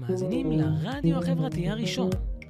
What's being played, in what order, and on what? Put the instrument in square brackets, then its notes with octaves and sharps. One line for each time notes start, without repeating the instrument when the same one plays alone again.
[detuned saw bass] F#3
F#3
E3
D#3
E3
F3
E3
D#3
D#3
F#3
F#3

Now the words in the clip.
מאזינים לרדיו החברתי הראשון.